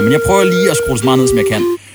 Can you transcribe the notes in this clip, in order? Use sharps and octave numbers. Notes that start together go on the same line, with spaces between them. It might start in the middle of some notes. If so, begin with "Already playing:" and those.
Already playing: A#4
G4
G4
F4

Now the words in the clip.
Men jeg prøver lige at skrue det så meget ned, som jeg kan.